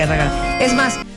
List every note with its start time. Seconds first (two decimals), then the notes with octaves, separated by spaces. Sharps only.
0.03 A#2 F3
0.20 C#4 C#5 F6
0.43 C7 D#7
0.67 G#3 A#3 C#5 E6 D7 F#7